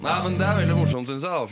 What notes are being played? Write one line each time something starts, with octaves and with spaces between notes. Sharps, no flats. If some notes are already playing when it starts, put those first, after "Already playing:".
Already playing: G2 D3 F#3 A#3 D5